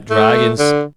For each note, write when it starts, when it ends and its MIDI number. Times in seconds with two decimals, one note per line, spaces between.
0.10 0.51 57
0.59 0.82 50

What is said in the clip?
Dragons